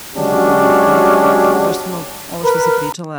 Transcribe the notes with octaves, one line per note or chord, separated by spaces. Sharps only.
F#3 G#3 C#4 D4 F#4 G4
A#4 B4